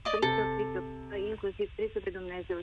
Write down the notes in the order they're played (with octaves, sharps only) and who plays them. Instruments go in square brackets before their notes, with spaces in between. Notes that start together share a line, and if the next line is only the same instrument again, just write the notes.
[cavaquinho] D5 D#5 D6
[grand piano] C3 [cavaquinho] A4